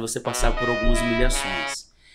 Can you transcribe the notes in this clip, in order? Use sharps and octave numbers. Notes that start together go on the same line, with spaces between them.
B2
D#5
E4
C#3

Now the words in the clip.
você passar por algumas humilhações.